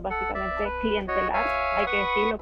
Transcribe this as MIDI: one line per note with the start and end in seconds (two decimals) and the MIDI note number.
0.10 0.31 69
0.10 0.31 78
0.35 0.64 74
0.35 0.64 76
0.65 0.99 71
1.08 1.28 66
1.08 1.28 73
1.08 1.28 75
1.34 1.85 73
1.34 1.85 76
1.34 1.85 77
1.34 1.85 80
1.87 2.30 71
1.87 2.30 78
1.87 2.30 83
1.87 2.30 85
1.87 2.30 87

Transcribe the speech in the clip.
básicamente clientelar, hay que decirlo,